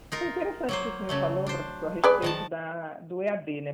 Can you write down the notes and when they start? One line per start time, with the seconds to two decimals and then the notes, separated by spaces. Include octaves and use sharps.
0.12 D#4 F4 A#4
0.69 F#3 A#3 C5
1.09 C#3 F#3 A3
1.47 D4 C5
2.04 G#4 B4 D5
2.22 D#3 F3 A5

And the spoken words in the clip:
Foi interessante o que o senhor falou, professor, a respeito da, do EAD, né?